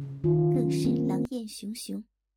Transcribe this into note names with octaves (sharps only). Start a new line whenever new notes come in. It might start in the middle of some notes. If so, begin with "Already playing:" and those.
Already playing: C#3
D#3 F4
F#3 C#4
A#3 C4